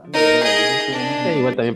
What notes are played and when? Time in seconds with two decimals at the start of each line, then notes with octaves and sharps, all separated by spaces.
0.14 D#4 A#4
0.43 G#4 D#5
0.92 D4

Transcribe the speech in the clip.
A la verga, yo creo que como unos... Eh, igual también 55.